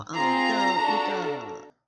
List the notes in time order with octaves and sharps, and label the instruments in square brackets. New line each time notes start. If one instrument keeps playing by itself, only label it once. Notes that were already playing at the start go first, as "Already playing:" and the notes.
[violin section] C4 F4 G#4 A#5
D4 F#4 A4